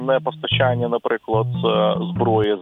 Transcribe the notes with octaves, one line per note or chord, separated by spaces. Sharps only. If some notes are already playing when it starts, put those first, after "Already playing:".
Already playing: D#3
A#2 E3
B2
F3
F3
F3
A2 F#3